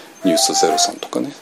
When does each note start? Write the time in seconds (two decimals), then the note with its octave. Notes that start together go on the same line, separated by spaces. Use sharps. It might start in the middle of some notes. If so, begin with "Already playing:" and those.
0.23 E5
0.38 G5
0.53 G5
0.68 F5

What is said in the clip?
「ニュースゼロさんとかね。